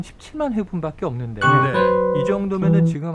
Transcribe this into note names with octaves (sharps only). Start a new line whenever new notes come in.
C3 G4 C#6 F#6
F#3 B4 C5
E3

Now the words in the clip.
17만 회분밖에 없는데 네. 이 정도면은 지금